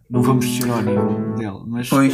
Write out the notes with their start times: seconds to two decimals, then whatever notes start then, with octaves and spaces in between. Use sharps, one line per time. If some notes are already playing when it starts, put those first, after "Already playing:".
0.14 B2 G#3
0.87 B4
0.96 A2 G#3 A4